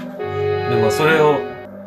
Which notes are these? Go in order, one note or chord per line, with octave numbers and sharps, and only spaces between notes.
F#4 G#4